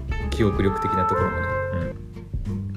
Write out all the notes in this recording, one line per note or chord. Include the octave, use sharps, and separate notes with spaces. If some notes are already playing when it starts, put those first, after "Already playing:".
G#4
A4
C5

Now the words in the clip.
記憶力的なところもね。うん。